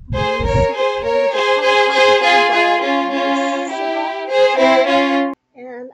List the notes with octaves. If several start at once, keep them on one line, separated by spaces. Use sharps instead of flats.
G#4 C5
A#4 C#5
G#4 C5
A#4 C#5
G#4 C5
G#4 C5
G#4 C5
F4 G#4
F4 G#4
C#4 F4
C#4 F4
E4 G4
G#4 C5
C4 E4
C#4 F4